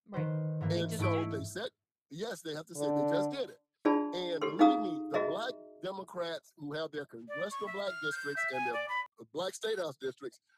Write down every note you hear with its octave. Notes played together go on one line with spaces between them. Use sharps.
D#3 B4 C5
G#2 E3 A#3
G#2 A3 E4 C#6 D7
D3
D4 F4 G#4 D5 A5 B5
G4 A4 C6
D#4 F4 G#4 F5 A#5 D#6
F#4 G#4 D#5 E5 A#5
D5
C#6
E5
F6
G6
E5
G#5
D5
B5